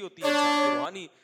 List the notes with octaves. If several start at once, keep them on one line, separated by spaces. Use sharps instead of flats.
D4 C#5